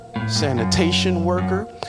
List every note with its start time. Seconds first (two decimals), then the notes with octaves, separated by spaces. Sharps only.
0.16 A2
0.36 G2
0.57 F#2
1.38 F#2